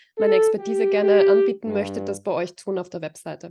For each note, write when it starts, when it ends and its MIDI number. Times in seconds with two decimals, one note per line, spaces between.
0.18 0.50 69
0.59 1.00 67
1.01 1.49 67
1.66 2.13 43